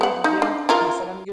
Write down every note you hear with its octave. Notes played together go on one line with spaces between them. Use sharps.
B3 F#5
D#4
D4
E4 F4 A#4